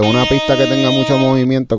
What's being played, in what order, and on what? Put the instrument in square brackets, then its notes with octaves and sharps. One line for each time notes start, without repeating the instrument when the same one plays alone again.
[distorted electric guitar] D#4